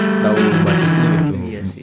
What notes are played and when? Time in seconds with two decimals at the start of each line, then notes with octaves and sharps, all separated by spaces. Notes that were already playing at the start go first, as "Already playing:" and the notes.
Already playing: G3 A3
0.36 F#3 G#3
0.52 E3 F#3
0.67 E3 F#3
0.81 D3 E3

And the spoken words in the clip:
tahu batasnya gitu. Iya sih.